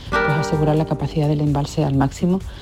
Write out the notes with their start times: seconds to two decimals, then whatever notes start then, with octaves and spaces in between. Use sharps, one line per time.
0.12 G3 D4 G4 A#4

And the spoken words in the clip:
pues, asegurar la capacidad del embalse al máximo